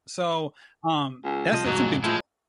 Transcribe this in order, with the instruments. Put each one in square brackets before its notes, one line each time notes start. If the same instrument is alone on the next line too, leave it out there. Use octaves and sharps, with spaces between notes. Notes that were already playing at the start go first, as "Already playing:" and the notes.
[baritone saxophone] C#2
[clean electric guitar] C2 D#5 [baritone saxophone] F3
[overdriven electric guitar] F2 G#2 [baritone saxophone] F#3
[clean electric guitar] A2 E4 [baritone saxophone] F3 [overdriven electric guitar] G#3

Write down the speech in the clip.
So um, that's that's a big deal.